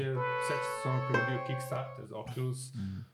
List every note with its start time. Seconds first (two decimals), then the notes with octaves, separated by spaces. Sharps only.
0.16 A4 B4 C#5
1.14 C5 G5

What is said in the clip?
je, sećate se ono kad je bio Kickstarter za Oculus, mm.